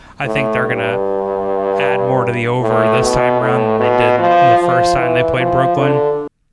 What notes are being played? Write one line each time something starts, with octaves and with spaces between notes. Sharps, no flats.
A2
G2
A2
B2
A2
B2
F3
F3
E3
F3
D3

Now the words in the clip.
I think they're going to add more to the over this time around than they did the first time they played Brooklyn.